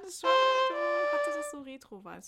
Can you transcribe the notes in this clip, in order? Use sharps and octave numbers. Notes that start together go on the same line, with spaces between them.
C5
D5